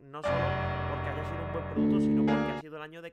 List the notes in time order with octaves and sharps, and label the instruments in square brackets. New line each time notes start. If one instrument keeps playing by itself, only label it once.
[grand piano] F1 F#2 D5
[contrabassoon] D2
[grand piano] A#3 D4 G#4